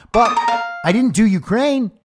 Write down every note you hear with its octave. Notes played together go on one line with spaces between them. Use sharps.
D6
D#6
A#5
F5